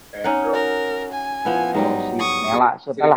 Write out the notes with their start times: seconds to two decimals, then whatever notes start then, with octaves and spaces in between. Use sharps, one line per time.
0.24 C#4 D#4 F#5
0.53 F#4 A#4
1.13 G#5
1.45 F3 B3 E4
1.75 G#2 F#3 G3 D#4
2.20 C#6 D#6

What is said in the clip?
Pedro Pedro si Nela si siapa lah.